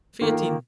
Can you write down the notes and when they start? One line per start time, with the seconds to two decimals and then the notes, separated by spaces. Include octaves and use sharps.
0.21 D#3 A#3 F4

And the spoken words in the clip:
14.